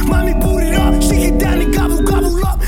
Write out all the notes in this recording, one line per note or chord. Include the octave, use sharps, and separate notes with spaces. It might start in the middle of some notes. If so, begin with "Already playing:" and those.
Already playing: F#3 A3 D4 F#4
E5
D#5
E5
D#5
F#3 A3 D4 F#4 C5
B4
B3 D4 F#4 G#4
G4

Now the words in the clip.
Mommy boot it up. She get down and gobble, gobble up.